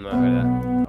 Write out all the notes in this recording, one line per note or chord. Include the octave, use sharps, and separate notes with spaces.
B1 B2 B3
B3